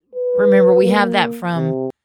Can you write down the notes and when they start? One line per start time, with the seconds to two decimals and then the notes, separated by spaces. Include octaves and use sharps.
0.16 B4
0.83 A#3
1.55 C3